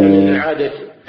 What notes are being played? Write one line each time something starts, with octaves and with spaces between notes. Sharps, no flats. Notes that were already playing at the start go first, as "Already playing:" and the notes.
Already playing: G2